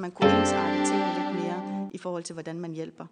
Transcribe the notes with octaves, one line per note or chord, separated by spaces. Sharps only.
F#2 C#3 G3 C4 D4 G4 A4